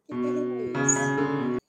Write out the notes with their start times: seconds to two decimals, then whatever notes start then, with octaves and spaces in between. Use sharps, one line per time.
0.11 B2
0.75 C#3
0.96 C#3
1.17 D3
1.38 B2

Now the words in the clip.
Que terreno é esse?